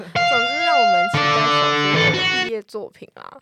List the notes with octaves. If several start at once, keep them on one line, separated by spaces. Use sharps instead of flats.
F5
D3 D5
E3 A4
F#4